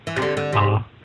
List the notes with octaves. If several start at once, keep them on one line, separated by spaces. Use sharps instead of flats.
E3
C3
D3
D3
C3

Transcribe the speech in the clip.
A,